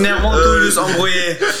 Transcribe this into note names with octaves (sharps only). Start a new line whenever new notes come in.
A#1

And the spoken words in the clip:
nervant Euh, tous, juste embrouillés.